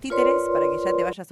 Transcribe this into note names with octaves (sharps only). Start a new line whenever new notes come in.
F4 A#4 B4 C#5 D5 C6